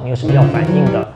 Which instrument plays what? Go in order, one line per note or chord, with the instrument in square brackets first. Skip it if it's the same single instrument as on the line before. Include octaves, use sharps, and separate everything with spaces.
[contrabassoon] D#3
[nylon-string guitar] C#3 [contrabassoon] E3
[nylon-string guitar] D3 [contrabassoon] F3
[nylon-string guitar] D#3 [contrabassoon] F3
[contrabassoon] E3 [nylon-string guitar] F#3
[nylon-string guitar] G3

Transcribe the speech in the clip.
你有什么要反映的？